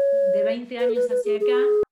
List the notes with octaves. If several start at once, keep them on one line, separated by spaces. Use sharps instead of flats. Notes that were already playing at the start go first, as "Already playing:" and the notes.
Already playing: C#5
B4
A4
B4
B4
G#4
G#4